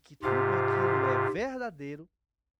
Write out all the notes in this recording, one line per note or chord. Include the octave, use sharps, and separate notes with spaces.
G#2 C3 F4 G4